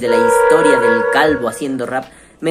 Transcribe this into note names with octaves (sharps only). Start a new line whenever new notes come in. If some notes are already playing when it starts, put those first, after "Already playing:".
A#4 B4 C#5